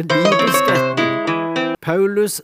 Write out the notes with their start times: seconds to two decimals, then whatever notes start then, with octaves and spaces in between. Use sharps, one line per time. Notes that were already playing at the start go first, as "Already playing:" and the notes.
0.09 E3 C5
0.25 D#5
0.32 C#5
0.39 C4
0.47 C5
0.54 C#5
0.68 C3
0.75 C5
0.97 G#3 E4
1.27 E3
1.56 C4